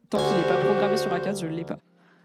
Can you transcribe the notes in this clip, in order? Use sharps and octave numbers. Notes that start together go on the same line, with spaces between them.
D2 F#4 G4 C5 G#5